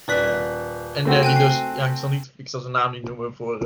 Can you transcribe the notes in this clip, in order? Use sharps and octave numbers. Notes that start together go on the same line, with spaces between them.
D#1 B4 D5 F#6 B6
A3 C4 F#4
G5 G#5 F#6
C7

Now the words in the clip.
ja. En eh, die dus, ja, ik zal, niet, ik zal zijn naam niet noemen voor...